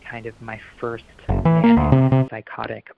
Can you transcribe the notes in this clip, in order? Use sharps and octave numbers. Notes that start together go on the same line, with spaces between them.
F#1
E3
A#3
D2
C3
C3